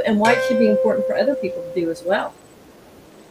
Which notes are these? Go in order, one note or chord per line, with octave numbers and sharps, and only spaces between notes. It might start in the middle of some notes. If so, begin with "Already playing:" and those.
C5 G5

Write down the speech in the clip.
and why it should be important for other people to do as well.